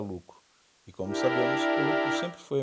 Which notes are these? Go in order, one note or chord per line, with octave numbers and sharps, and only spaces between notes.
D4 E4 G4 A#4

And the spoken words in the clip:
lucro. E como sabemos, o lucro sempre foi